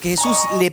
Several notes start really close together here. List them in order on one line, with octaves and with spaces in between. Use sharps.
A#5 G#5 C#6 D#5